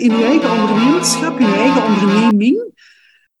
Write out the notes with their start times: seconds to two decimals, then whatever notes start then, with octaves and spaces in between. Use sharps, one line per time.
0.09 F#3 C4 D4
0.31 A3 B3
0.42 F3
0.53 A#3 C4
0.68 D#3
0.75 E3 A3 B3
0.92 A#3 C4
1.08 A#3 C4
1.25 B3 C#4
1.41 F3 C4 D4
1.63 F3
1.85 E3
2.07 F3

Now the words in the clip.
in je eigen ondernemerschap, in je eigen onderneming.